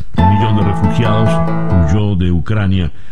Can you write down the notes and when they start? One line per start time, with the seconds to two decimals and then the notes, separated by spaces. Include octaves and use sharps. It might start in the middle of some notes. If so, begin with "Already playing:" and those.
0.18 A3 A5
0.41 A2
0.61 E3
0.84 A3
1.05 E3
1.26 E3
1.47 A2
1.70 A2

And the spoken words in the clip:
un millón de refugiados, huyó de Ucrania